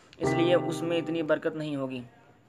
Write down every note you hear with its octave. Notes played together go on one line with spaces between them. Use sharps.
C3 D#3 G4 B6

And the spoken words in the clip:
اس لیے اس میں اتنی برکت نہیں ہوگی۔